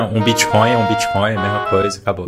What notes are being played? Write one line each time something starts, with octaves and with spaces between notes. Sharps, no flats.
D#4 A#4
F5
G#3 F#4
E5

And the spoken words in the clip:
Um Bitcoin é um Bitcoin, é a mesma coisa, acabou.